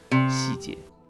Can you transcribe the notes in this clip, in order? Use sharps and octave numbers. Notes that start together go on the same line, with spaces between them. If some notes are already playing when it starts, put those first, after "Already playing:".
C3